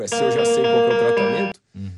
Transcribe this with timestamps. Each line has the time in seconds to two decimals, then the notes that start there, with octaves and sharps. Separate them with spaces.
0.12 A#3
0.39 A#3
0.64 A#3
0.91 A#3
1.17 G3